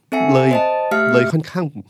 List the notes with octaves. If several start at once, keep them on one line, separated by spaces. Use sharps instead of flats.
C4 A4 E5 G#5 C#7
C5 D#5 A5
A3 G4 E5 F5 F6 C#7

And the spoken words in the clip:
เลยเลยค่อนข้าง